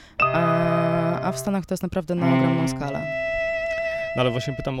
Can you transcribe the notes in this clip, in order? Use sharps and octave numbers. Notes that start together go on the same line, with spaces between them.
C3 D#5 D#6 E7
C3 C4
E5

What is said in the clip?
E, a w Stanach to jest naprawdę na ogromną skalę. No ale właśnie pytam